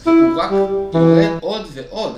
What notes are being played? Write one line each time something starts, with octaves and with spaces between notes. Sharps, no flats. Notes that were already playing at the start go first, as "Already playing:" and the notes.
E4
G3
E3